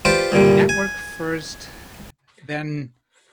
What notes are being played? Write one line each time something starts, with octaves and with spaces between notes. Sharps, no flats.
F4 G4 B4 C5 D5
G2 A#2 D3 G3
G#5